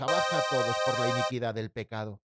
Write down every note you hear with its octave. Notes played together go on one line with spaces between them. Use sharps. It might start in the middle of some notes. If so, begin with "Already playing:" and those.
C5 D#5 G5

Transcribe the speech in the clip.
abaja a todos por la iniquidad del pecado.